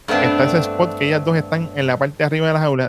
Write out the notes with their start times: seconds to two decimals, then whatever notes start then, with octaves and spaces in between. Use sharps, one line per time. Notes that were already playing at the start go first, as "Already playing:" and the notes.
0.08 G2 A3 B3 C4 D4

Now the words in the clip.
está ese spot que ellas dos están en la parte de arriba de la jaula,